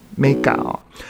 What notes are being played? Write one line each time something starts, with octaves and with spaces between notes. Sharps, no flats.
B1